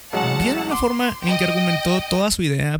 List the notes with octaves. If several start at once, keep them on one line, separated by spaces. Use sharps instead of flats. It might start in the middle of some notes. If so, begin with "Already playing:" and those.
A1 F#3 G#3 F#5 A5
C6 D6
D#5 G5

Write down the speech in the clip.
¿Vieron la forma en que argumentó toda su idea?